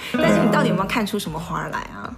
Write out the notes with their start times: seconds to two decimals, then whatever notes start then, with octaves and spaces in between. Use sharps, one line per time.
0.14 B3
0.19 D#4
0.23 E3
0.27 G#3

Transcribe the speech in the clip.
但是你到底有没有看出什么花来啊？